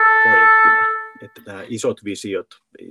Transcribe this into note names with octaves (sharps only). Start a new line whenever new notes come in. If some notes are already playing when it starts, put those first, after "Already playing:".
Already playing: A4